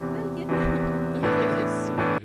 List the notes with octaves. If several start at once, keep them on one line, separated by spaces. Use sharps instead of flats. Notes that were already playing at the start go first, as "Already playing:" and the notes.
Already playing: E2 C3 E3
E2 C3 E3
A2 E3 B3 D4
A2 E3 B3 D4